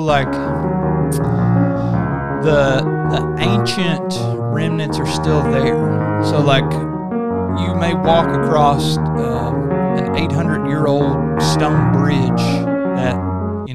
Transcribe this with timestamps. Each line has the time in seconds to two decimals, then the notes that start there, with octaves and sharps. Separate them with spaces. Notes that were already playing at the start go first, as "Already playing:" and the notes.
0.08 C#2
0.27 C#4
0.45 D#2
0.64 F#3
0.83 D#2
1.01 C#3
1.20 A#1
1.38 A#1
1.56 C#4
1.75 A#1
1.93 C#2
2.12 C#2
2.30 C#3
2.49 C#2
2.67 D#3
2.86 F#4
3.04 D#2
3.23 F#4
3.41 A#2
3.60 F#4
3.79 F#3
3.97 F#3
4.15 A#2
4.34 A#2
4.52 G#3
4.71 D#4
4.89 D#2
5.08 D#2
5.27 D#2
5.45 A#3
5.63 D#3
5.82 G#2
6.01 G#2
6.19 D#3
6.38 C#3
6.56 D#2
6.75 D#4
6.93 F#3
7.11 A#3
7.30 F#2
7.49 F#2
7.67 F#3
7.86 F#3
8.04 C#2
8.23 C#3
8.41 A#3
8.60 D#2
8.78 D#3
8.97 D#2
9.15 A#3
9.34 D#2
9.52 C#3
9.71 F#3
9.90 A#3
10.07 F#2
10.26 C#3
10.44 G#3
10.63 C#3
10.81 C#3
11.00 D#2
11.19 A#3
11.37 D#2
11.55 D#4
11.74 A#1
11.93 D#4
12.11 A#1
12.29 A#2
12.48 C#4
12.67 C#4
12.85 F#3
13.04 F#2
13.22 F#2
13.41 G#3